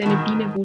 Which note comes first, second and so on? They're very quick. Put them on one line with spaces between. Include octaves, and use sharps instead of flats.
B2 D#3 G#2